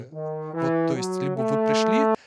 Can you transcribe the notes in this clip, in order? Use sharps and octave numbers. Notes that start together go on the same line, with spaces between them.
D#3
E3
F#3
A3